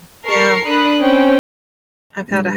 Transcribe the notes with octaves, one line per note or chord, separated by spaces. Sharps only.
A4 A#4 C#6 C7 C#7
D4 B5 D#6 F#6
C4 C#4 G5